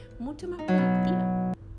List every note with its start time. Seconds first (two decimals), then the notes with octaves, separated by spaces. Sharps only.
0.59 D#4
0.68 F#3
0.78 B2